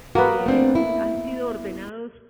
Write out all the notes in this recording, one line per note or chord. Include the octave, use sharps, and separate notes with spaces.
A#3 B3 F#4
A3 C4 D4
E4